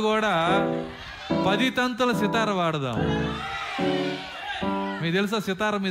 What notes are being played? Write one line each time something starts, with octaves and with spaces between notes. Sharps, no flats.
E3 B3 E4 G4 C#5
E3 G3 C#4 E4
E3 G3 D4
D2 C#3 E3 A3
D3 F#3 C#4
G3 D4 G4